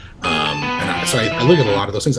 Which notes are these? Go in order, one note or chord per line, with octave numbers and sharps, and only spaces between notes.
G#4
A5
B3
F2
F3
E5
E3
A5
C#3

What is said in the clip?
Um, and I, so I, I, look at a lot of those things.